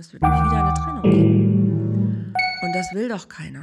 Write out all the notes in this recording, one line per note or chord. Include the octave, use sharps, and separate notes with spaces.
D2 D#3 F#5 G5 D6
A2 D#3 E3 F#3 G3 A3
F#5 C#7